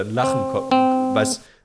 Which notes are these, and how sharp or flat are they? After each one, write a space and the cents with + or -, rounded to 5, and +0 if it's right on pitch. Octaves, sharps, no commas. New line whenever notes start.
C4 +20
C4 -15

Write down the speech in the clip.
ein Lachen, weiß,